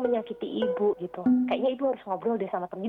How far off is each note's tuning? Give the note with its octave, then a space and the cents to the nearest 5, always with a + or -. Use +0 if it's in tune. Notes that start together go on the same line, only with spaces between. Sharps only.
A#4 +30
B4 +15
B3 +30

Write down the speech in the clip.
menyakiti ibu gitu. Kayaknya ibu harus ngobrol deh sama temen.